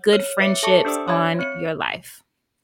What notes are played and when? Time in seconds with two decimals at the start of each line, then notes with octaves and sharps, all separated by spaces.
0.13 C#5 F6
0.39 B4 C#5 E5 D6 C#7
0.63 A4 E5 A5 C#6 D6 C#7
0.85 D4 G4 C5 D5 D#6 E6
1.08 C#5 E5 B5 G#6
1.39 C4 C#5 C#7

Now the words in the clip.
good friendships on your life